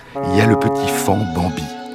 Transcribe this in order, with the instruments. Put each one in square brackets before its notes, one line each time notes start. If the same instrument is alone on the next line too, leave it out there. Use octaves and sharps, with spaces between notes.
[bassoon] C#3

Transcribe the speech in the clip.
Il y a le petit fan Bambi